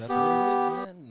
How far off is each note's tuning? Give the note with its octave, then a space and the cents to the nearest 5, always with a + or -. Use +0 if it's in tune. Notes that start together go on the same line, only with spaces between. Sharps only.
B3 -5 G4 +0